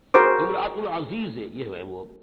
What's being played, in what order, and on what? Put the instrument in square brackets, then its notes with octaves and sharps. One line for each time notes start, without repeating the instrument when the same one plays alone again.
[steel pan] F#4 G#4 A#4 C5 D6